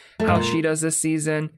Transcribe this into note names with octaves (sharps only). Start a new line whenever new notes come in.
A3
G#2
A#2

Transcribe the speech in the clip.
how she does this season.